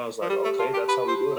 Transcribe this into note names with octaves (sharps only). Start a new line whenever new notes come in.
F3
G3 G4
A3
F4 A5
G4
G4 B4
C5
G4